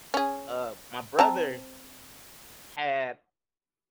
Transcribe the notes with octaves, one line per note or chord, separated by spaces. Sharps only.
C#4 G#4
C4 A5 A#5